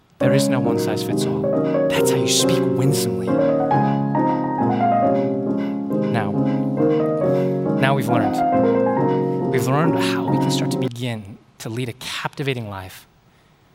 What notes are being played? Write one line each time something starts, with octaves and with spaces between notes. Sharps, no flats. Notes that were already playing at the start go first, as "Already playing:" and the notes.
C#3 G#3 C#4 C#5
A#2 F#3 A#3 D#4
C3 D#3 G#3
C#5
D#3 F#3 A#3 C#4 D#5
C#5
C3 F#3 C4 A#4
C3 F#3 C#4 C5
A#2 F#3 A#3
D#3 A#3 C#4 C5
C#5
D#5
F#5
C#3 F3 G#3 G#5
F3 C4 D#4 A#5
A#5
A#5
A#2 G#3 C4 G#5
F#5
F5
D#5
C3 F3 G#3 C#4 C#5
F3 G#3 C#4
C3 D#3 G#3 C5
C#3 G#3 C4 D#4
D#3 A#3 D#4 C5
D#5
C#3 F#3 A#3 C#5
D#3 G#3 C#4
F3 C4 D#4 F5
F#5
F5
A#2 F3 G#3 C4 C5
A#4
C5
G#5
C#3 F#3 A#3 D#4 A#5
C3 F3 A#3
A#2 F#3 C#4 A#5
C#3 F#3 C4 D#4 A#5
C3 F#3 C4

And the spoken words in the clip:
There is no one size fits all. That's how you speak winsomely. Now, now we've learned. We've learned how we can start to begin to lead a captivating life.